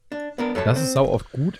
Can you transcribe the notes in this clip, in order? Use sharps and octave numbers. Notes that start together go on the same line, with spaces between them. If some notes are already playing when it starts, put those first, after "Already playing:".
D4
B3 D4 A#4
F#2 A4 C#5 A5
C4